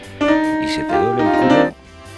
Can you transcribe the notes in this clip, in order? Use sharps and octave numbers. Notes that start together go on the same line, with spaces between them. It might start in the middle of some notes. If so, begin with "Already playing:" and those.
D4
D#4
F4
G4
D#4
F4
D#4
C4
D4